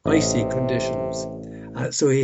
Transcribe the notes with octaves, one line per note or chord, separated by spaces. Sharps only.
A1 C3 D#5